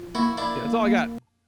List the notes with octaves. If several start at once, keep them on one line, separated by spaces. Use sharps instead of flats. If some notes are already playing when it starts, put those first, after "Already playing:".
Already playing: F3
A#3 E4 F#4
A#3 D4 E4
A#3
A#3